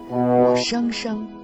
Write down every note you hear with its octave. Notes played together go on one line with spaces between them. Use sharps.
B2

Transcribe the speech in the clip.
我生生